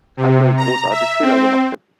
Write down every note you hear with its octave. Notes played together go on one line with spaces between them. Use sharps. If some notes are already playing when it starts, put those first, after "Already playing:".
C3
A#5
E5
C4